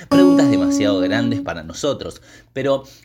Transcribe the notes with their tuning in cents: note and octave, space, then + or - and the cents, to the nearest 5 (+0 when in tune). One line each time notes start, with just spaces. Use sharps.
C#4 +20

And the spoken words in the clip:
Preguntas demasiado grandes para nosotros, pero